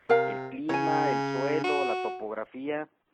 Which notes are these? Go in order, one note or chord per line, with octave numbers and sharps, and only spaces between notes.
C3 A#4 F5
C#3 C#5 G#5
F#4